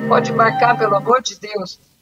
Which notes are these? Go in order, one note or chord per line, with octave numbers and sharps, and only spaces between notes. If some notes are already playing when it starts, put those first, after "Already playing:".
Already playing: C3 D#3 A3 C4
D3 F3 C4 G5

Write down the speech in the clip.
pode embarcar, pelo amor de Deus?